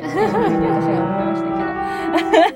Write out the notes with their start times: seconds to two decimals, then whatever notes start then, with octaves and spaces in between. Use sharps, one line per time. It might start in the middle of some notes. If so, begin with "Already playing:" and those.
Already playing: B2 D#3
0.12 G3
0.25 F#3
0.38 E3
0.51 D#3
0.64 C3
0.80 E3
0.96 F#3
1.07 G3
1.18 E4
1.50 G4
1.60 F#4
1.76 G4
1.88 F#4
1.99 E4
2.11 F#4
2.24 G4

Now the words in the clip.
っていうふうに私は思いましたけど。